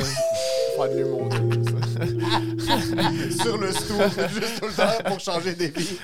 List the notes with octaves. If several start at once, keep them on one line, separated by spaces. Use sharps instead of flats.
E5
C5
C5
A#4
G4
G#4
F4
G4
A#2 G3 A#3
F4
F4
E4
E4
C#3 F3 A#3 E4
E4
F4
G#4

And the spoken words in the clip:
faire de l'humour debout, ça. Sur le stool, juste tout le temps pour changer des vies.